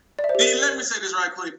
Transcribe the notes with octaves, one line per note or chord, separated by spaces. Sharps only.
D5
E5
C5
G4
A#4